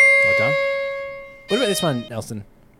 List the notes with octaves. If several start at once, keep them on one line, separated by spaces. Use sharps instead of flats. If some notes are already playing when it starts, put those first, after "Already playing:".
Already playing: C#5
D#5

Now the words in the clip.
Well done. What about this one, Nelson?